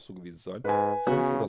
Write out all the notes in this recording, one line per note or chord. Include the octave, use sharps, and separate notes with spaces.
G#2 B4 G#5
C#3 B3 F#4